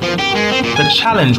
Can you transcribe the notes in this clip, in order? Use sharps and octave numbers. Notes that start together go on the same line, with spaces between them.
F3
G4
G#3
C4
A#2
G#5